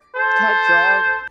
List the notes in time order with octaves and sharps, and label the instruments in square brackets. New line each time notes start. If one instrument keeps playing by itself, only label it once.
[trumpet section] A4 C5